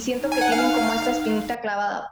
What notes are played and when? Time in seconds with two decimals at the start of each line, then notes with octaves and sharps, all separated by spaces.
0.22 D#4
0.32 G#5
0.41 F#5
0.52 D#4 F5